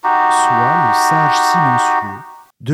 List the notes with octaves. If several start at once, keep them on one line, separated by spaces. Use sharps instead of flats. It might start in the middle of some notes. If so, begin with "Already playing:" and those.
D#4 F#4 G4